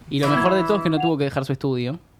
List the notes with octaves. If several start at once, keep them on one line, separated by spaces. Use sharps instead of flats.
E3 E4
G#6
F#5 F7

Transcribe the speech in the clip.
Y lo mejor de todo es que no tuvo que dejar su estudio,